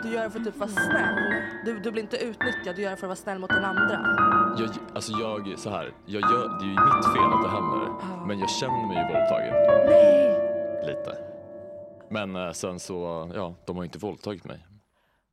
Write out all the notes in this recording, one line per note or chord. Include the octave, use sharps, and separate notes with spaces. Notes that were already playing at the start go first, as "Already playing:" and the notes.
Already playing: F#6
G6
G6
G6
G#6
A#6
A6
F#6
F6
F6
D#6
D#6
D6
D#6
D#6
D6
D6
C6
B5
A#5
A5
F5
E5
D5
C#5
D5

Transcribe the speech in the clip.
Du gör det för att typ vara snäll. Du, du blir inte utnyttjad, du gör det för att vara snäll mot den andra. Jag, alltså jag, så här, jag gör, det är ju mitt fel att det händer. Ja. Men jag känner mig ju våldtagen. Nej! Lite. Men eh, sen så, ja, de har ju inte våldtagit mig.